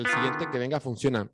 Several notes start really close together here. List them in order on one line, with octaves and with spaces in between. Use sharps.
B3 F4 D#3 D3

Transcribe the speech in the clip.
el siguiente que venga funciona.